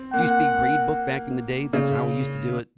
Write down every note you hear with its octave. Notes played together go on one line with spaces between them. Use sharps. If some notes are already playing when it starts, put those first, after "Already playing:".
Already playing: C4
A#3 F#5
C#3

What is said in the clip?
Used to be gradebook back in the day. That's how we used to do it.